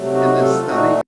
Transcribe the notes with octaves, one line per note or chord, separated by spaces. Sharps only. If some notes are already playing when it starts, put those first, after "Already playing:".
Already playing: C3 F#3 A3
D#4 F#4
F4 A4
A#2 A3 D#4 F#4